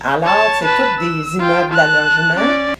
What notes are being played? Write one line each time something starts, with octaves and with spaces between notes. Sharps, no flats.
C#5 A5
B4 A5
E6
F4 G5
A5 F#6
C#4 D5